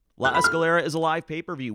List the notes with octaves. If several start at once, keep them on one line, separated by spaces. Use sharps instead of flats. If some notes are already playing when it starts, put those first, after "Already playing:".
F#6
B5
F6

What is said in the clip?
La Escalera is a live pay-per-view.